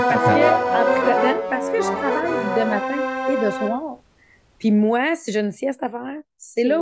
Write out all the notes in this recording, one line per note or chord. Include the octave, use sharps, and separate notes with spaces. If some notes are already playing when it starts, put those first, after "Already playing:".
Already playing: B3 B4
E3
A2
F#3 B3 B4
F#2
F#3
F#2 C4 C5
F#3 B3 B4
F#2 A3 A4
F#3
F#2
F#3
F#2 G3 G4
F#3 A3 A4
F#2 B3 B4
C3 B3 B4
F#3
E2
C4 C5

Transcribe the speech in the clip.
Parce que, en tricotant, parce que je travaille de matin et de soir. Puis moi, si j'ai une sieste à faire, c'est C'est là là.